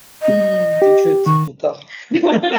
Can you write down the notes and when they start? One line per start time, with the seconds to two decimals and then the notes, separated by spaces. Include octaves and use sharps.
0.22 D#5
0.82 G4
1.26 D#3 C#6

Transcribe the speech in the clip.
嗯，的确找不到。